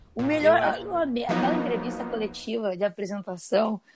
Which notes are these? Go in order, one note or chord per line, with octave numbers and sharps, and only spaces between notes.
A#2
F3 F#3 A#3 B3 D#4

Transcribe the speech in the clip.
O melhor, acho... aquela entrevista coletiva de apresentação